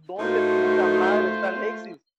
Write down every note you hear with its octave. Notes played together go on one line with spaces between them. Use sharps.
A2 A3 A#3 D#4 F4 F#4 C5